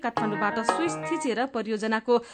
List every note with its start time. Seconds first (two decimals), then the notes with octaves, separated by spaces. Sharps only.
0.17 D#3 G#3
0.35 D#4
0.52 A#3
0.68 F#3 G#4
0.86 D#3
1.03 D#4